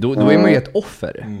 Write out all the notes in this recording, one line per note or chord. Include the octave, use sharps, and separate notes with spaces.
G#2